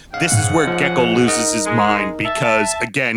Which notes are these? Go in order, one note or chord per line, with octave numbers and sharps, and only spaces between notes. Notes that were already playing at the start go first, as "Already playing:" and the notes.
G#2 C#3 F5 F#5
F3
D#4 A#4 D#5
G#3
E5 A5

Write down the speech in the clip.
this is where Gecko loses his mind because again